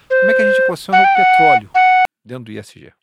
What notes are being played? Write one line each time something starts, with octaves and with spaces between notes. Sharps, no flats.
C5
F#5
G5
F#5
F#5